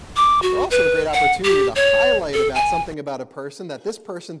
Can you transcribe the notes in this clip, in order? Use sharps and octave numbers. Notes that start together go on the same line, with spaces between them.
D6
F#4
B4
F#5
G4
C#5
A4
G#5